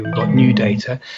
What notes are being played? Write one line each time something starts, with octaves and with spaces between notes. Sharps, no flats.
E3
B2
G#3
A#2
A3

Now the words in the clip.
we've got new data.